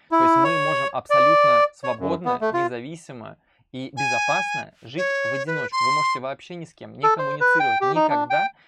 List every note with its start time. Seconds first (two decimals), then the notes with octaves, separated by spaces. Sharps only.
0.12 E4
0.44 C#5
1.10 D5
1.84 C#5
1.99 F#2
2.25 B3
2.41 A3
2.54 F4
3.97 G#5
4.97 C#5
5.47 B4
5.72 C6
7.03 A4
7.19 C5
7.41 B4
7.60 G5
7.81 G4
7.95 D#4
8.10 D4
8.30 G5